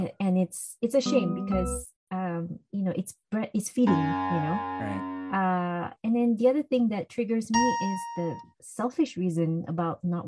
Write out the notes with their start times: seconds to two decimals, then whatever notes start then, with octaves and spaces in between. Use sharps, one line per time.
1.06 G3 B3 D#6
1.52 C2 B3 E6
3.87 F#2 G#5
7.54 A#5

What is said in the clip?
a- and it's it's a shame because um you know it's bre- it's feeding you know Right. uh and then the other thing that triggers me is the selfish reason about not